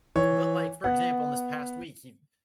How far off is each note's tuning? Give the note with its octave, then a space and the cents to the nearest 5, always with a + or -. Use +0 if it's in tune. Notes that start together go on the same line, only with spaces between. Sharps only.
E3 +0 C#5 +0
B3 +0 F#5 +0